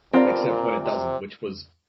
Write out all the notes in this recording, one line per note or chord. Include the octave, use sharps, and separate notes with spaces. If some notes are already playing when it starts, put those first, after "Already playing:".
G2 C4 F4 A#4 D5
A#2
C3